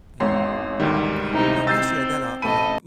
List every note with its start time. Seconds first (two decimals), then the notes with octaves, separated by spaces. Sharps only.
0.20 G#1 E2 C#5 C6
0.80 D2 G#2 D#3 G3
1.33 C3 D#4 E4 C5
1.67 C4 E6 G6 A6 C7
2.42 A1 A4 D#5 B5 D#7